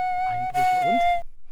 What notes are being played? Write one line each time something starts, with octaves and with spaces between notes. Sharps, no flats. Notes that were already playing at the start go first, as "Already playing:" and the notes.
Already playing: F#5
F#5
F5